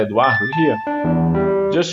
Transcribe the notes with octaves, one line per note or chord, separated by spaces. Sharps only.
A6
A5
D4
E2
G3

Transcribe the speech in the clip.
Eduardo here, just